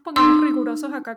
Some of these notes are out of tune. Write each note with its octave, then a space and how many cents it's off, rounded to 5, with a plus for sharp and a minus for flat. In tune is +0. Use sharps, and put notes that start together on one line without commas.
D#4 -35 C6 +0 E6 +0